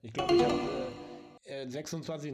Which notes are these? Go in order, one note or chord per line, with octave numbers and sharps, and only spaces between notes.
F#4
F4
B3
D4